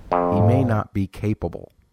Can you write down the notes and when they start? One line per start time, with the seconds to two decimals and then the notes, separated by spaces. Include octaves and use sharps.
0.12 F2
0.40 G#2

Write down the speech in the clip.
He may not be capable